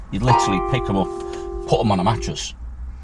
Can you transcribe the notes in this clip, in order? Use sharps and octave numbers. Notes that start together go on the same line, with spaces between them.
F4 G4 G#5 A#5